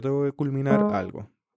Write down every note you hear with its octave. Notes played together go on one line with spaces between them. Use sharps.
G#3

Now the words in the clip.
tengo que culminar algo.